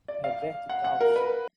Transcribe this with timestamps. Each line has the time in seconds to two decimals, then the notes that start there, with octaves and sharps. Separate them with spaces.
0.08 D5
0.24 F5
0.69 F#5
0.85 F#5
1.01 A#4
1.16 B4